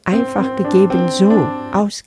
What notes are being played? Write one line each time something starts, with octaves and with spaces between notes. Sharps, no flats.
C4
C4
D4
C4
D4